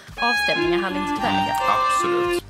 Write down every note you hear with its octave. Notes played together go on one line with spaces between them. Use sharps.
G#5
F4
D4
G5 A#5
C5 D5
F4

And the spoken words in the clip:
avstämningar här längs vägen. Absolut.